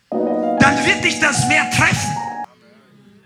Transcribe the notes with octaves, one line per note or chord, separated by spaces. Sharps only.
A#2 F#3 B3 D#4 D#5
D#5
F5
G#5
F#5
G#5
A#5
G#5